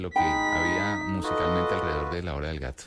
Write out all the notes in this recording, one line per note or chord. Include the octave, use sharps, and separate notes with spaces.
G#3 D#4 G5 B5 B6
F4 F#4 A4 B4 D#5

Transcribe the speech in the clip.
lo que había musicalmente alrededor de La Hora del Gato.